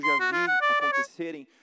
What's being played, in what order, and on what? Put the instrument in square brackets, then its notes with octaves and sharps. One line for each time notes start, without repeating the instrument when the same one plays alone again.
[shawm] C6
F#4
F4
F#5
D5
D5
C#5